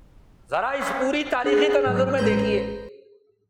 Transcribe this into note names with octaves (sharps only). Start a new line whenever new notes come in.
D4 G#4
G#2 F#3
A1 G#3 B4 C5 A#5 G6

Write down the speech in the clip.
ذرا اس پوری تاریخی تناظر میں دیکھیے